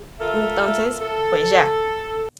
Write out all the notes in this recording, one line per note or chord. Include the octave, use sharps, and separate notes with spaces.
F4 A4 A#4 E5
A4